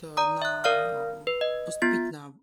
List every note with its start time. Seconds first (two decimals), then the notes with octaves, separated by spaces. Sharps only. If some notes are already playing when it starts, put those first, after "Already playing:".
0.17 D5 A#5 D#6
0.42 E5 F#6
0.64 A#4 D5 F5 F6
1.27 B4
1.41 D#5
1.82 B3 F4 A6